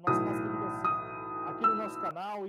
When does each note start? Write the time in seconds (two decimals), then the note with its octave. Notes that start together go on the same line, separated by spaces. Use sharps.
0.07 B1 A2 E3 D#6
0.85 D#6
1.64 E6